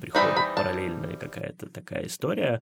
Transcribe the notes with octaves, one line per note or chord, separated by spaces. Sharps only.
E3 G3 C4 D#4 B5
B5
A5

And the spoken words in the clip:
приходит параллельная какая-то такая история.